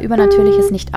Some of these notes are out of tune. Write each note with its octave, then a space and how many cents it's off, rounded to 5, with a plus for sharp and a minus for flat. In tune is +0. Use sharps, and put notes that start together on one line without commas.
G4 +30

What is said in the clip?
Übernatürliches nicht